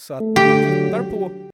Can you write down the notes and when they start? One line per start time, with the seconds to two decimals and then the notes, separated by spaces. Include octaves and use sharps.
0.20 A3
0.36 G4
0.45 D3
0.69 F#3